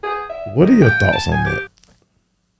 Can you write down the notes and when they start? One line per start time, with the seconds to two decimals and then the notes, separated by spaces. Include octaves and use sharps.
0.03 G#4
0.30 E5
0.64 D#3
0.82 G5
1.13 A5
1.32 G#5
1.46 G4